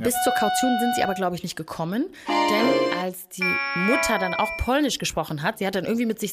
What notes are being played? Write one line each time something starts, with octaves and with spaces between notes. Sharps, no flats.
F#5
G#3 D4 F4 D5 A#5 C6
C#3 E3 A#3 C5
C#4 D7
E5 B5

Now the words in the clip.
Bis ja. zur Kaution sind sie aber, glaube ich, nicht gekommen, denn als die Mutter dann auch Polnisch gesprochen hat, sie hat dann irgendwie mit sich